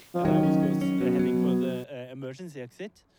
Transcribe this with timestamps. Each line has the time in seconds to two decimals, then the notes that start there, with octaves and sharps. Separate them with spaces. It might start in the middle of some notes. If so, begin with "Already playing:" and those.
0.14 F3
0.25 D#3 F#3
0.43 C#4
0.63 F#3
0.81 C#4
1.01 B2 F#3
1.19 F#3